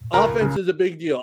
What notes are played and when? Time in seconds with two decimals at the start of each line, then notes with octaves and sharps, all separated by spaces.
0.13 C#2 A#4
0.41 C#3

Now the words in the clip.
Offense is a big deal.